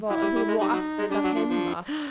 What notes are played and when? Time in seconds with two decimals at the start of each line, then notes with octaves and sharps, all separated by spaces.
0.09 F#3 E4
0.22 G3
0.35 G3
0.48 G#3
0.60 G3 D#4
0.73 F#3
0.98 G#3
1.11 G3 D4
1.24 F#3
1.36 F3
1.49 F3